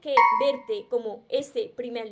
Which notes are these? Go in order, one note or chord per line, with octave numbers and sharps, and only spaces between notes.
A#5 B5 C#6 C7 C#7